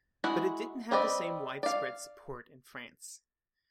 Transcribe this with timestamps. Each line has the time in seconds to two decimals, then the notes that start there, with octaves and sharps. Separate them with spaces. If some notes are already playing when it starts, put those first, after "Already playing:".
0.24 G#3 E4 F#4 F#5
0.91 G3 C4 B4 D5 D#5
1.63 D5 F5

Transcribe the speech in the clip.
but it didn't have the same widespread support in France.